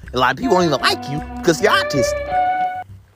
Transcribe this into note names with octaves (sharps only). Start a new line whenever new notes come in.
F4
B3
D5
F#5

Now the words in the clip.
A lot of people don't even like you because you're autistic.